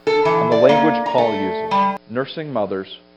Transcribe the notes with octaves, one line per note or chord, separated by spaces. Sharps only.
A4
E3
D5
A#3
A#5
A3
G3